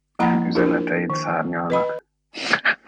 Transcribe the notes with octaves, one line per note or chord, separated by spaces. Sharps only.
F3 A#3 E4 F#5 A#5 B5
D4 E4 F4 G4 A#4 C5
D#3
B4 D#5 B5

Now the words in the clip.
Üzeneteid szárnyalnak.